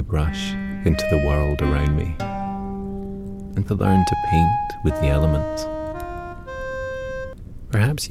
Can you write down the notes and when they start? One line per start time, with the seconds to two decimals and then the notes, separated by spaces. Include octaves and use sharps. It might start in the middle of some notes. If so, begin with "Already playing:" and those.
0.22 G3
0.95 D#5
1.61 C4
2.20 G3
3.86 G#5
4.89 D#4
5.93 F4
6.47 C5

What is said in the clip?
brush into the world around me and to learn to paint with the elements. Perhaps